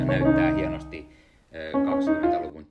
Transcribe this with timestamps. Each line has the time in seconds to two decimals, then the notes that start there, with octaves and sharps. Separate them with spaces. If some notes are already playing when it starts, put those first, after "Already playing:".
Already playing: C2 C3 D#3
0.09 C#5
0.21 C#4
0.25 D#4
1.74 C#4
1.91 C#4
2.07 D#4
2.23 F4